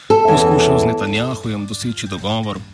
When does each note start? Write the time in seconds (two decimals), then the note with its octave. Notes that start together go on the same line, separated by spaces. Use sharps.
0.10 A4
0.28 E2 E3 C#4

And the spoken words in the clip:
poskušal z Netanjahujem doseči dogovor,